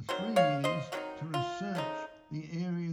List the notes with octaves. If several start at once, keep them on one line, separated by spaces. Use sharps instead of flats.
D#3 F#3 C4 C5
C#5 F5
C5 D#5
D#3 F#3 C4 D#4 F#4
F4
C#3 A3 C4 D#4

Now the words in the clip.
three years to research the area